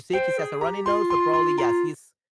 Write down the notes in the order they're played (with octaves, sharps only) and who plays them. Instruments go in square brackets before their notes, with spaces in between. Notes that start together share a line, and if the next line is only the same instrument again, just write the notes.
[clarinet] C5 [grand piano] G5
[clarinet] G#4
[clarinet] G4 [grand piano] A#5
[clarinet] F4 [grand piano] C6
[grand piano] C6
C6
[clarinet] F4 [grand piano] A#5